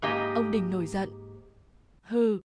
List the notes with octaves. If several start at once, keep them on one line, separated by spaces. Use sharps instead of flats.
G#2 A#3 G4 D#5